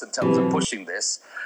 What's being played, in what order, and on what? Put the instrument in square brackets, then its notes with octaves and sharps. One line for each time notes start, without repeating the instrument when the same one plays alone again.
[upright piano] B2 F#3 C4 G4 [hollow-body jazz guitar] E3